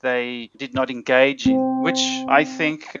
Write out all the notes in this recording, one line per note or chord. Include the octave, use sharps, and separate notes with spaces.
C4